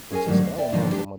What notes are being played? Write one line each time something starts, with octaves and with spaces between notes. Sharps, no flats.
C#4 G#4 A#4 G#5
G#2 D3 D#3 F#3 G3 A3
D#2 F5
D5 E5 G5
G#2 B2 D3 D#3 F3 A#3
G#3 D4 G4 B4 C5